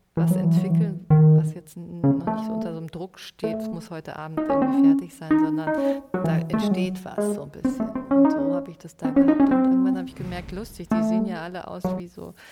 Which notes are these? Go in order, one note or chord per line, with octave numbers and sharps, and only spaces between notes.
E3
F#3
E3
F#3
E3
D#3
C#3
A3
A3
D#4
C#4
C4
C#4
D#4
D#4
C#4
F#3
E3
A3
G#3
F#3
G#3
C4
A3
C4
C#4
D#4
C#4
C4
C#4
D#4
C#4
C4
A3
F#3